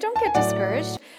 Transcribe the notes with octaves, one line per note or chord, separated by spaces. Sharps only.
A5
G#5
A2 F#3 A3 D5 F#5